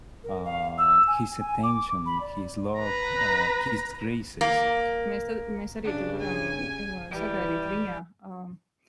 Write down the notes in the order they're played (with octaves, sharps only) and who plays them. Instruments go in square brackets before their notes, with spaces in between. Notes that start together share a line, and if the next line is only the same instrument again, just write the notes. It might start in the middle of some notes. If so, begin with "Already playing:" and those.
[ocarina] A#4
F5
E6
G#5
G#5
D6
B5
D5
[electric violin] B4 A#5
[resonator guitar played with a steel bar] A#3
[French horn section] G2 C#3 [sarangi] D4
[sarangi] G#5
[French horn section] E3 [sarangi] G3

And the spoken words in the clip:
uh, his attention, his love, uh, his graces. mēs, tad, mēs arī tad varam uh, sagaidīt viņa uh,